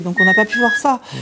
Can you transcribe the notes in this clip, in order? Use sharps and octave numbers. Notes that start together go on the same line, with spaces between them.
A#6
G#6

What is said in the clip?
donc on n'a pas pu voir ça.